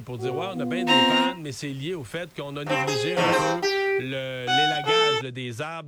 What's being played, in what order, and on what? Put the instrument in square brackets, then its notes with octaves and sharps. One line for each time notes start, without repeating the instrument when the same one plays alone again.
[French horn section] A#2 F#4
B3 F4
[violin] C4 A#5
[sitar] G2 C4
G#4
E2 G#2 F3
G2 C4 C5
G4
[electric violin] F#5
A4